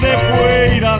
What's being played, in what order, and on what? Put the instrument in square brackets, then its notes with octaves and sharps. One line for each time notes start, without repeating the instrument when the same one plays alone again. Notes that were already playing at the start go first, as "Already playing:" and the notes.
[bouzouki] A#2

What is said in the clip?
de poeira,